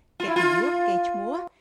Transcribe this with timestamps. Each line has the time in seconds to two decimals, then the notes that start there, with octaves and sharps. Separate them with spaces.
0.20 F4
0.28 E4
0.36 F4